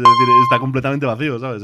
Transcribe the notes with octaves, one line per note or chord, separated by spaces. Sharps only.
C6